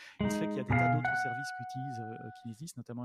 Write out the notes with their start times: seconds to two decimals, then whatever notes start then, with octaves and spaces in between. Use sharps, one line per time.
0.21 G#3 D#4
0.70 B2 G#4 A#4 F5
1.05 F#5